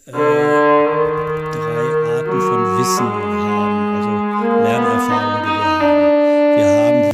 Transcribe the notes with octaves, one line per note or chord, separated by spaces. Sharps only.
D3
D#3
F#3
G#3
A#3
B3
D#4
D#4
D4